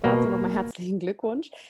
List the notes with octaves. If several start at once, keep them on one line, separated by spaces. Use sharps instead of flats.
B2 A#3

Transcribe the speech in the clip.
Dazu nochmal herzlichen Glückwunsch.